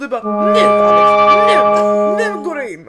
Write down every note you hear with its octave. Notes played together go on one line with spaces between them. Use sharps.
G#3 D6